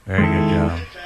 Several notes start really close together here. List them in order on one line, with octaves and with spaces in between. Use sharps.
G#3 D#3 A4 E4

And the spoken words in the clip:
Very good job.